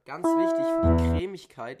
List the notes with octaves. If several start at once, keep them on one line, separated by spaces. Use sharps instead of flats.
E4
E2